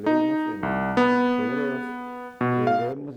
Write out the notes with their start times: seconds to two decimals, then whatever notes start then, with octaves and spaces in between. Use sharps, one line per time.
0.06 D#4
0.63 C2
0.97 B3
2.41 B2
2.67 F5